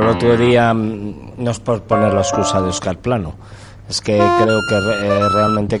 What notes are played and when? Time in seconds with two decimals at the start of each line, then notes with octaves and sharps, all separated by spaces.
0.02 F2
1.91 C5 C#5 F5
2.32 D4 E5
4.19 F4
4.49 F6
5.09 D5
5.21 E6